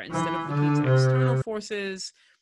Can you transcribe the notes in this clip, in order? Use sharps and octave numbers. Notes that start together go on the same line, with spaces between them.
E3
D3
C3